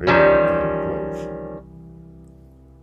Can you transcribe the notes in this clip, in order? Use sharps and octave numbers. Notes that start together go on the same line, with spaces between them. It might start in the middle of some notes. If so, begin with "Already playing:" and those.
D#3 F3 G3 C#4